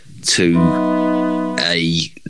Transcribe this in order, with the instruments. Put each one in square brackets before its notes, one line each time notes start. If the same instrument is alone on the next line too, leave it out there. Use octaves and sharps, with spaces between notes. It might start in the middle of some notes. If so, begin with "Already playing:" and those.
[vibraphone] F#3 E5 C6 [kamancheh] B3 [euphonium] D#4